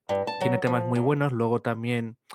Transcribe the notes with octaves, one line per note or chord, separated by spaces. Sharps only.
G2
A5
F#3
F3
E2